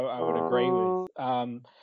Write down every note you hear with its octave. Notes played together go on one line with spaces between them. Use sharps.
E2
F#3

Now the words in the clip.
I would agree with. Um,